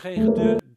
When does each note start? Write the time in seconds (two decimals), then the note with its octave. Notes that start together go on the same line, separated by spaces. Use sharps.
0.16 A3
0.28 A#3
0.38 A3